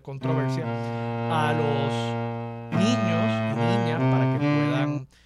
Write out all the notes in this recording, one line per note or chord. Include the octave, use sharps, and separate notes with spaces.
C3
A#2
A2
A#2
C3
D3